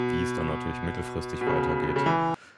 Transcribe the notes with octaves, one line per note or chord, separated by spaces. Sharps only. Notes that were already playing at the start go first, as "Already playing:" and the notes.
Already playing: B2
B2
C#3
C#3
E3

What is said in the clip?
Wie es dann natürlich mittelfristig weitergeht,